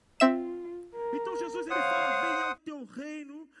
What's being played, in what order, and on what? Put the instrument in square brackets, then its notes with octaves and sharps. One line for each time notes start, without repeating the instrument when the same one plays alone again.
[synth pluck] C4 E5 E7 [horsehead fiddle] F4
[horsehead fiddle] A#4
[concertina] C5 F#5 D#6 [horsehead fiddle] C#5 F5